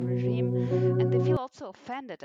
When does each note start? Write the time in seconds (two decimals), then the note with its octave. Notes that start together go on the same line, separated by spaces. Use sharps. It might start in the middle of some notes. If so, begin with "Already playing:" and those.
Already playing: B2 F#3 B3
0.69 B2 F#3 C#4 F#4